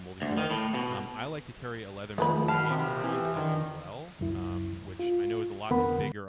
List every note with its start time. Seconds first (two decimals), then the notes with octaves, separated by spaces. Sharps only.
0.22 D2
0.38 D#3
0.51 A2
0.74 B2
2.18 D#3 F3 G#3 A3 B3 B5
2.48 D#3 F#4 F5 A5 B5
2.70 C3 F3
3.04 E3 G4
3.36 D3 D#3
4.19 C#2 F#2 E4
4.99 F4
5.70 F2 D3 B3 A#4 F#5 B5